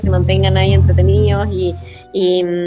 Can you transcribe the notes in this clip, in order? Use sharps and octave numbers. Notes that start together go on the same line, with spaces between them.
F2 C3 G3
F2 C3 G#3
A3
B3
B3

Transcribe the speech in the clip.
se mantengan ahí entretenidos y, y,